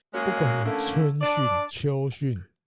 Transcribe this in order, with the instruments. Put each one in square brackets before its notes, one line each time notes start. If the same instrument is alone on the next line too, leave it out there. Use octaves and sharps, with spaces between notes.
[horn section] G#3 A#3 C#4 F#4 G#4
D3 A3 A#3 C#4 E4
D4 D5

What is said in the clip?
不管你春训、秋训、